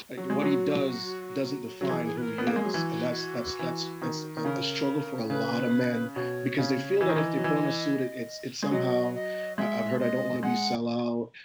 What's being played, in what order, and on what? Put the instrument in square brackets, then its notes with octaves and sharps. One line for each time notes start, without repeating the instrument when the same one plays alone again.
[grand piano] F#3 [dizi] F#4
[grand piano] G#3
F#3
F#3
[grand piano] E3 [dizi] G#4
[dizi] G#4
B4
A#4
[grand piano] B3
[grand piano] A#3 [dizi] G#4
[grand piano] G#3
F#3
[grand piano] E3 [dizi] F#4
[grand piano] E3
D#3
D#3
[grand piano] C#3 [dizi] A#4
[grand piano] C#3 [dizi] B4
[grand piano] B2 [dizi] C#5
[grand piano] C#3 [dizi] D#5
[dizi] C#5
[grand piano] E3 [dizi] D#5
[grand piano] D#3
E3
F#3
E3
G#3
[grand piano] F#3 [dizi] D#5
[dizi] D#5
[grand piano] G#3 [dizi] E5
[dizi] D#5
[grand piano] G#3 [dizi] F#5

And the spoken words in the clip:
what he does doesn't define who he is, and that's that's that's that's a, a, struggle for a lot of men because they feel that if they put on a suit, it, it's it's somehow. I've heard I don't want to be sell out.